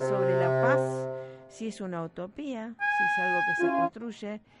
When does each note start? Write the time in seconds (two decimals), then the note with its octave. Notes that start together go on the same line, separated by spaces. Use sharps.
0.01 C3
2.81 G#5
3.60 C#4 E4 F4